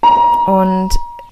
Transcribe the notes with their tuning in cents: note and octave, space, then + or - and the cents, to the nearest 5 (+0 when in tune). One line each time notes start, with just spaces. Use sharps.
A#5 +30